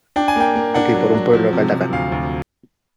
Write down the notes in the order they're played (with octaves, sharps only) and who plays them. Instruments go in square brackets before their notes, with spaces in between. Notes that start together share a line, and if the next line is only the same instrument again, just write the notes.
[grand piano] D4 G5
G#5
A#3 G5
A#3
D4 F#5
F#3
F#3
F3
C3
C3
D2 F5
D2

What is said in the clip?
aquí por un pueblo caldacano.